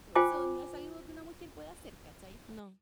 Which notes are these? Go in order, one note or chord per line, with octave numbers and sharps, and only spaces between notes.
F4 C5 G5 G#5 D6